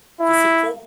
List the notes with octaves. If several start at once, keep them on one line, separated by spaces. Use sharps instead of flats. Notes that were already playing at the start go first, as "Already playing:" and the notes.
E4